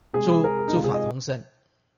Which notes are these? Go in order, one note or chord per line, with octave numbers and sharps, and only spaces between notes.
C3 G#3 G#4
A#4
G#4
D#4
C3 G#3 F4
G#4
D#5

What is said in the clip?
诸诸法同生。